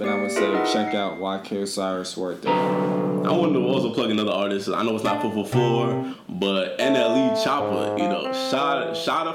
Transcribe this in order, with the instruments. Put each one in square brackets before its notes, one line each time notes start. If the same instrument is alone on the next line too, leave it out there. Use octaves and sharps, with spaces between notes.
[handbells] A#3 G4 D5 C#7
E4 F4 G#4 A#4 B4 E5
D#4 A4 D#5 F#5
C7
[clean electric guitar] C2 D3 F#3 C4 B4 A#5
[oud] D4
C3
[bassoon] A3
G#2
F3
C4
E3